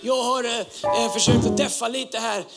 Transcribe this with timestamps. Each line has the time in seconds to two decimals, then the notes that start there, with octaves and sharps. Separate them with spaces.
0.84 D5 G#5 B5
1.27 E2 G2 A#2
1.43 F#3 G#3